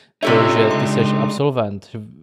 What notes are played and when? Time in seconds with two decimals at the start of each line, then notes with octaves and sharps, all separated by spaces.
0.23 C3 D4 D#4 F4 A4 C#5 E5
0.71 C#3 G#3 C6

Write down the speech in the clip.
to, že ty seš absolvent